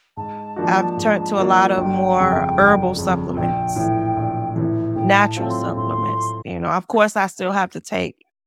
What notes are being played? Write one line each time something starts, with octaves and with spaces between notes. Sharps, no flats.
G#2 A5
F3 A#3 D4 F#4
G#2
F3 A#3 D4 F#4
G1 G5
F2 C#3
G1
F2 C#3
A#1 G5
A2 E3
A#1
A2 E3
A2 G5
A5
F#3 A3 C4 F4
C6
A2 C6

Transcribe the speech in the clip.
I've turned to a lot of more herbal supplements, natural supplements. You know, of course, I still have to take,